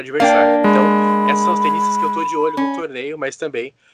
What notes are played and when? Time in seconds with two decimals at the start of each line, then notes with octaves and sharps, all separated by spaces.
0.20 A#3 D4 A#4 F5 G5
0.64 G#3 B5
2.57 C#4